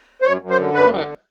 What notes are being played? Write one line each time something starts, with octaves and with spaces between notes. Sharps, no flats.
C5
F#2 C#5
F#2
C5
D3
F#2 B4
D3